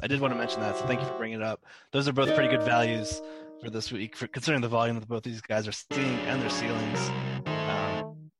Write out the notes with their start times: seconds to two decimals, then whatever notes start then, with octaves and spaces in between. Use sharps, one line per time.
0.22 F#3 E4 F#4 G4 C5
2.25 D#4 A#4 D5
5.91 C#3 F#3 D4 A4
6.46 G#4 C#5
6.94 C2 F#3 A#4
7.47 D#3 A3 D#4 C5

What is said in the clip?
I did want to mention that. So thank you for bringing it up. Those are both pretty good values for this week, for considering the volume that both these guys are seeing and their ceilings. Um,